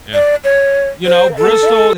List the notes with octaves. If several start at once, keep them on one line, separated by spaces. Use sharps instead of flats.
D5
C#5
C5
A4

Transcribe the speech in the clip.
Yeah. You know, yeah, Bristol.